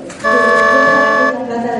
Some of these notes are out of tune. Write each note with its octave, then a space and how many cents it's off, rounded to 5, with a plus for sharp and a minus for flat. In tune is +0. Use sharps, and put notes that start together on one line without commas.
A3 +0 D5 -35